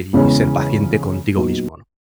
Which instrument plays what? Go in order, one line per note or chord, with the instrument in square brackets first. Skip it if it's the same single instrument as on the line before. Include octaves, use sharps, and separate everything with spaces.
[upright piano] E2 C#3 E3 G#3 C#4
A#2 F#3 B3 D#4